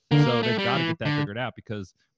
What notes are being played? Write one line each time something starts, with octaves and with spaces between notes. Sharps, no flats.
D3 A#3
A3
G3
E3
D3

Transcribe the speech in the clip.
so they've got to get that figured out because